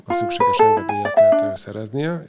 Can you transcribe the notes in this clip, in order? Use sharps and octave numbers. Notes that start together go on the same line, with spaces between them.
F4
B4
A4
E4
G#5
D5
E5
D4